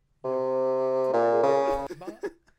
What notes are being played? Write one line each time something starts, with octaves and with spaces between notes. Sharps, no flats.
C3
A#2
C#3